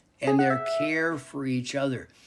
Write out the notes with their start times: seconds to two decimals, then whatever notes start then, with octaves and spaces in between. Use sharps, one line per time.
0.27 G#4
0.39 F#5
0.50 E5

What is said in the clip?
and their care for each other.